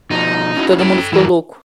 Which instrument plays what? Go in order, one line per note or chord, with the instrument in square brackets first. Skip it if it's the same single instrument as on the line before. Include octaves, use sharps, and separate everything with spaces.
[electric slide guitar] B2 F3 [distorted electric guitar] D#4
[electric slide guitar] C#4 E4 F#4
[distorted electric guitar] A4 G5
[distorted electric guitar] F#2 E3 [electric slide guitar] E4 F#4 A#4